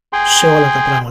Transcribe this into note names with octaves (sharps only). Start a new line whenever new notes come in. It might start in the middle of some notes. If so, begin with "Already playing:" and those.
G#4 G5 C6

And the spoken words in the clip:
σε όλα τα πράγματα.